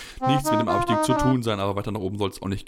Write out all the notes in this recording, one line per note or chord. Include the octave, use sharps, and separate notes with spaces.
C4
D#4
F4
F4
D#4
D#4
D4